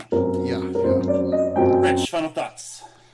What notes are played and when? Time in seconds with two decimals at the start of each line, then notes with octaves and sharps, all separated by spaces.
0.12 F#2 F#3 C4 A#4
0.75 A#4
0.84 F#2 F#3 C4 C5
1.08 D5
1.32 D#5
1.56 F#2 F#3 C4 G5